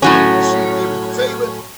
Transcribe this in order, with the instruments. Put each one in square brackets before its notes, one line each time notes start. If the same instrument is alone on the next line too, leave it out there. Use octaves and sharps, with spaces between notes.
[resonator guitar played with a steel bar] A2 F#3 C#4